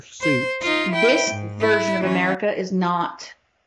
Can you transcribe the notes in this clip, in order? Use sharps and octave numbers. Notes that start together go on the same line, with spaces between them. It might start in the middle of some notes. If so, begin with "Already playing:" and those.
C5
D#4 F4
E4 G5
G#2
E4
E3 C#4